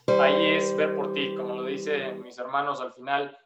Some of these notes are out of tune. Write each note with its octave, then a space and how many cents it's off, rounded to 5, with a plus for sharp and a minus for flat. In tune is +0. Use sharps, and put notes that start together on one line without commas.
E3 -45 G3 +0 C5 -25